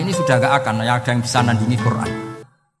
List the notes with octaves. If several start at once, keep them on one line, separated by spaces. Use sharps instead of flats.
C5
G#2 A4
A#2 A3
E4 A4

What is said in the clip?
Ini sudah gak akan. Ya ada yang bisa nandingi Quran.